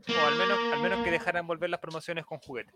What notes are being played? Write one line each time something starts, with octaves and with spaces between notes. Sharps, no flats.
A#3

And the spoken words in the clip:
O al menos, al menos que dejaran volver las promociones con juguetes.